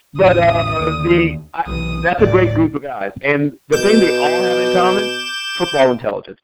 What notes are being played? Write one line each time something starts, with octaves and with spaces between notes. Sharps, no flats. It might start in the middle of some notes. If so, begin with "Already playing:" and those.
E1 A1 D3 D#6
D#2 D3
B1 C3 E3 D#6
G1 D2 A2 D5
B2 D6 G6 E7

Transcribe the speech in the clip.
But uh the I, that's a great group of guys. And the thing they all have in common, football intelligence.